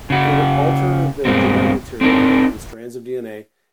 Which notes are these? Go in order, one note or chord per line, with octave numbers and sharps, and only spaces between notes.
C#3 F#4
G2 B2 G#3 A#3 C4
C4 D4 D#4 A#4